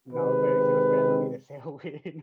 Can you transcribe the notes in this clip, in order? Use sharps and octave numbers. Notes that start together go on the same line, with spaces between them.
C3 D#3 G#3 C4 B4